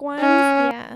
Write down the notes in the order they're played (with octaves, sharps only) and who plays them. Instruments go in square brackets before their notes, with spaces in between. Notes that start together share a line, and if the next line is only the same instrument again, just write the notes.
[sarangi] C#4